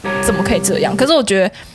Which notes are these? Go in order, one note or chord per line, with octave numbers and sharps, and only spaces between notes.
C2 G4 C#5 A#5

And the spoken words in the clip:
怎么可以这样？可是我觉得